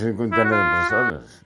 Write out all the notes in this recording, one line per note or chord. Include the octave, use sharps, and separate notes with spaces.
E4
F#4
F4
F#4